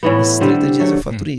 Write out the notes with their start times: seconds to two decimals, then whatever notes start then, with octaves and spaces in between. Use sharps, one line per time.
0.03 A2 E3 B3
0.40 D3 G3 C4
0.80 F#3 A3